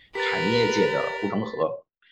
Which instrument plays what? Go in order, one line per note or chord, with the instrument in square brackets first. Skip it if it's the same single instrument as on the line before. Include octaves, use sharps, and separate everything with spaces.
[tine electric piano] G4 [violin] A#4 [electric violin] B4 [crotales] A6 B6